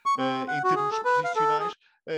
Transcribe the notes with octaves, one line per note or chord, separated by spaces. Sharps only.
C#6
C4
F#5
F#4
G#4
A4
B4
F5
A4
G#4